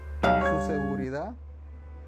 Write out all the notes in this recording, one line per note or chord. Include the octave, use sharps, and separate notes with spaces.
B1 G2 F5
C#5 G#6